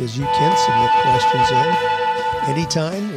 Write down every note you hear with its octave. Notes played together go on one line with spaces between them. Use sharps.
B4 A5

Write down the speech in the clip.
is you can submit questions in anytime.